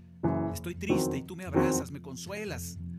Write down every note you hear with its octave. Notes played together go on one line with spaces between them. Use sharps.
F#1 F#2 E3
E2 D#3 F#3 C4 F#4
E2 D#3 F#3 C4 F#4